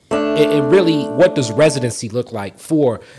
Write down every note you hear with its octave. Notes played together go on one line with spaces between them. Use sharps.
A3 D4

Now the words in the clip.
And, and really, what does residency look like for